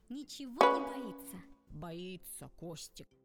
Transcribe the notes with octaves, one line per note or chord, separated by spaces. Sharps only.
C#4 B4